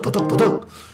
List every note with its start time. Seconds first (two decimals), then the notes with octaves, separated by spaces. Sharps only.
0.19 D#3 C5
0.35 G3 B3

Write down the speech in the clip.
도덕, 도덕.